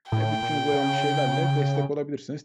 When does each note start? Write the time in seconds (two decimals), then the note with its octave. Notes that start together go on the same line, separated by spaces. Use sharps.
0.12 A2 G5
0.42 A#2
0.74 C#3